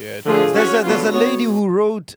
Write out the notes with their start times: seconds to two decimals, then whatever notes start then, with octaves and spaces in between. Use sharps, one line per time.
0.25 D3 F3 A3 F4 G#4
0.54 C#4 F#4 C#5
0.83 D3 F#3 B3 F4
1.13 B3 F#4 C#5